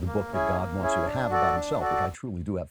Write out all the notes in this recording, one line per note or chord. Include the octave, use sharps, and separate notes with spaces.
A#3
C#4 E4 G#4
A#3
C#4 E4 G#4
D4
F#4 A4 D5
D4
F#4 A4 D5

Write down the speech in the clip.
the book that God wants you to have about Himself, which I truly do have